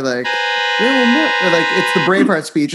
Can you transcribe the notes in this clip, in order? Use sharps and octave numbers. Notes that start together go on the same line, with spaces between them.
B4 C5 G#5 A#5 B5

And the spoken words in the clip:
Like, they will know. Or like, it's the Braveheart speech.